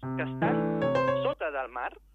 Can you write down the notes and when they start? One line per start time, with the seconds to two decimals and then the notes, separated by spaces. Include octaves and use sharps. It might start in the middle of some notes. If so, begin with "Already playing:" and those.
0.03 C3
0.42 E3 A3 D4
0.82 C3 C#5
0.95 C5
1.08 C#5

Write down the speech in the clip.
que estan sota del mar,